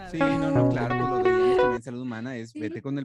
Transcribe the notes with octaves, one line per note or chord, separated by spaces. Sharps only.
C#4
B2
F#4
F#4
B4